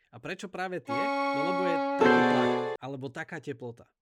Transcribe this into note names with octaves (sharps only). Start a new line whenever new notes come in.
C#4 C#6
B2 F#4 G#4 A4 C5 D5